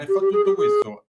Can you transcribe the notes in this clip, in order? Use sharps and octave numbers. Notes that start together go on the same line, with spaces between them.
G4
G4
G#4
G4
G#4